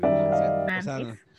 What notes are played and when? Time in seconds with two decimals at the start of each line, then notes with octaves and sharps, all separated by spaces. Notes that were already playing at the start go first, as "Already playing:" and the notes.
0.03 F#2 D#3 G3 D5 E5
0.32 D#5 F5